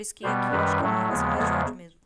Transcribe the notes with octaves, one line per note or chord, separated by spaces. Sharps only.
B2 G3 B3 C5
F#2 D#3 G3 B4
A2 F#3 A3
D#2 C#3 F3 G#3 B3
E2 C#3 F3 G#3 B3 A4